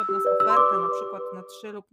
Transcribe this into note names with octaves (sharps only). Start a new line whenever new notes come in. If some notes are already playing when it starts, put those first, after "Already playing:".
Already playing: E6
G4
B4 D5
G4 E6
C6
B4 D5 D6
G4
B4 D5
G4
B4